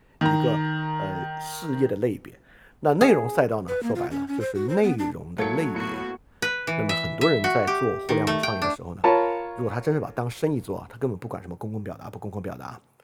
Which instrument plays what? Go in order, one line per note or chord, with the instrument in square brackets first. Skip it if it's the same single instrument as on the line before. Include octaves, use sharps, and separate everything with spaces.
[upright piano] D#3 A#5
[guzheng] G#4
[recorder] B4
A#3
F4
C#4
C#4
C5
F#4
C5
B3
D4
[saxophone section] F#3 [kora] A3 A4 [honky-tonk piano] A#3 G#6 C#7
[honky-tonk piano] A2 C#7 [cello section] A#3 B3 F#4
[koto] B4
E3
E5
E5
F#4
G4
D#3
A3
G5
D4
[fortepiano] F4 A#4 C#5 A5 B5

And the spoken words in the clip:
一个呃事业的类别。那内容赛道呢？说白了就是内容的类别。那么很多人在做互联网创业的时候呢，如果他真是把当生意做，他根本不管什么公共表达不公共表达，